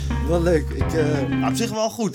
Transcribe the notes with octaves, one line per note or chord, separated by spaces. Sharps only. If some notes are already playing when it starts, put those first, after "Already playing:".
Already playing: C#2 C3
A#3
E2 C3
C4
C#4
C4